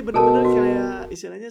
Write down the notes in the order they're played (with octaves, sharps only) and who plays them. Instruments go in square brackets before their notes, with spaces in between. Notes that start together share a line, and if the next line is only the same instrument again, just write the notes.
[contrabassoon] B2 [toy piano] A4 A#4 A5
[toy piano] F#4